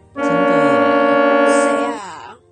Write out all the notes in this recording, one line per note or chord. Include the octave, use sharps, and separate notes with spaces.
A#3 C#4 D4 C#5